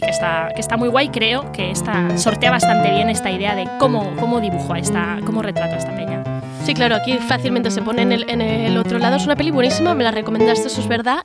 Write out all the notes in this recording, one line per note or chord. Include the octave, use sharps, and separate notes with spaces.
D2 E5
D2
D2
D2
C3
C3
D2
D2
D2
D2
F3
F3
D2 D#5
D2 D#5
F3 E5
F3 F5
D3
F2
B3
F2
B3
B3
D3
D3
E3 F5
F2
C#3
F2
G#3
G#3
E3
E3
E2 E5
C3
G3
C3
C3
C3
D#3
E2
B2 F5
A#3
B2
G3
G3
A#3
G3
A#3
E2
C#3
F#3
F#3
F#3 G#5
E2
C#3
F#3
D5
G#2 D#5
A3
A3
E3
A3 A4
A3
G#2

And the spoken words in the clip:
que está, que está muy guay, creo que esta, sortea bastante bien esta idea de cómo, cómo dibujo a esta, cómo retrato a esta peña. Sí, claro, aquí fácilmente se pone en el, en el otro lado. Es una peli buenísima, me la recomendaste, eso es verdad.